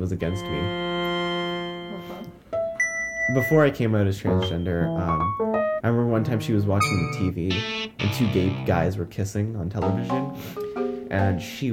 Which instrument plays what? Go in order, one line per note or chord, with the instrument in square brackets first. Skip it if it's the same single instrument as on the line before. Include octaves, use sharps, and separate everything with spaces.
[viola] F3 C6
[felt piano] E5
[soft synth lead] B6
[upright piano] F#2
G7
E3
C#6
C#6
A3
D#5
[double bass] D#3
[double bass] B2 D3 [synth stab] D#6 C#7 D7
[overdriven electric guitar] A3
C2
[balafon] F#3 C#4 A#4 E5 A5 A#5
C4 C#5 F#5 G#5 C6 C#6
G#4
B3 G4 G#4 C5
A#3 C5 F5 G5 A5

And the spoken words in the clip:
was against me Uh-huh. before I came out as transgender, um, I remember one time she was watching the TV and two gay guys were kissing on television, and she